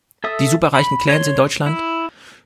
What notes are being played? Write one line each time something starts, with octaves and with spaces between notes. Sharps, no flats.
A4 E5 D#6
B5
C#5 C6
E4